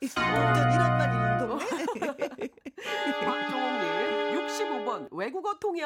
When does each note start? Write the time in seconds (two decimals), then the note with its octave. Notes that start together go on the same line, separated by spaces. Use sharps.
0.16 B1 F4 D#5 F#5
2.86 D4 G#4